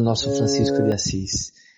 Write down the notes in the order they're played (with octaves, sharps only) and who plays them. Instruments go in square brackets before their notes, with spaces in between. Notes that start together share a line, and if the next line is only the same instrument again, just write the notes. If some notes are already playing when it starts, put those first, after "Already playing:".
[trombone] C#3 [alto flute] C#5
[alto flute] B4